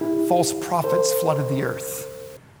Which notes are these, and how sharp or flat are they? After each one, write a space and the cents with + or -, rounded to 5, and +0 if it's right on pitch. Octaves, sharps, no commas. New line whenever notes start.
E4 -5 G4 +30
A4 +45 C5 +0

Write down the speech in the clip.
false prophets flooded the earth.